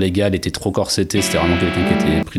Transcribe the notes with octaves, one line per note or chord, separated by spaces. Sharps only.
F#3 E4
G3 A3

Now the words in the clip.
légal était trop corseté. C'était vraiment quelqu'un qui était pris